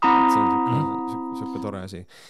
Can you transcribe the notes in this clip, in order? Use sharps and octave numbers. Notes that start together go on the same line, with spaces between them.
C4 E4 A#5 B5 D#6